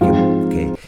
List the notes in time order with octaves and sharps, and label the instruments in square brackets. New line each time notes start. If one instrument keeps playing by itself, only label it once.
[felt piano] G#2 F3 C4 F4 F5